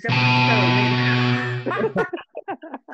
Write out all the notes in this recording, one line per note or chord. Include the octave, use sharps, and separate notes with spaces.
B2 A5